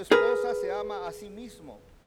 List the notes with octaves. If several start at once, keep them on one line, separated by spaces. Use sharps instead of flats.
G#4 A#4 B4